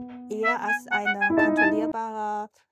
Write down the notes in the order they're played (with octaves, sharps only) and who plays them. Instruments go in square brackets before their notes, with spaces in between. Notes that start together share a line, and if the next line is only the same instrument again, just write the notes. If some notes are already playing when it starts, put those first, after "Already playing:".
Already playing: [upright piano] B3
[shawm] E5
G#5
F#5
F#5
G#5
[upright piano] E4
[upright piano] D#4 [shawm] A5
[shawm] G#5
[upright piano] E4 [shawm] A5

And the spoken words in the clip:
eher als eine kontrollierbare